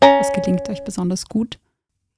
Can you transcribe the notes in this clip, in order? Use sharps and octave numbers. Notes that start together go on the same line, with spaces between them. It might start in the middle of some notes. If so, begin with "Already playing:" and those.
C#4 A#5